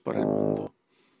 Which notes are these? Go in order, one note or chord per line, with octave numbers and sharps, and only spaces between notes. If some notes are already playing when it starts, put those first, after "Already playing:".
G#1